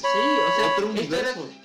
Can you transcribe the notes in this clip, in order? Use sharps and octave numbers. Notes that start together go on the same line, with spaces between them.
C#5 B5